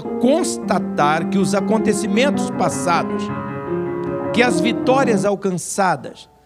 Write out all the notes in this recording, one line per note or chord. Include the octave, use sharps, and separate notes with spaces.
A#3 G#4
G#4
F4
G3
C4
F4
G3
G3
G#4
G#3 F4
F4
A#3
G3
C#3 B3
C#3 C#4
C4
C#3
G#3
G#3
C#3
C#3
F3
C#3
C#3 C#4
C#4
C#3
D4
F3 D#4
C4 D#4
D#4
D3
D#4
G3 C#4